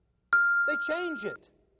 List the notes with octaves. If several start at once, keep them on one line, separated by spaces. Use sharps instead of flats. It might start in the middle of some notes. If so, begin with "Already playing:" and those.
F6